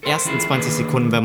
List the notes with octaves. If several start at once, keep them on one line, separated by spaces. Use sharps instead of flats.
A4 A#4 C5 D#5 G5
E3 C#4 E4 F4 G#4
D3 D#3 A#3 G#4 B4 D#5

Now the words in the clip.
ersten 20 Sekunden, wenn